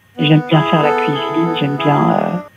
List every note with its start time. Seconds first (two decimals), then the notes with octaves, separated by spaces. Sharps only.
0.17 B3
0.49 E4 G#4
0.81 B3 A4
1.13 E4 G#4
1.44 B3
1.77 E4 G#4
2.08 D4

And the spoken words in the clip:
j'aime bien faire la cuisine, j'aime bien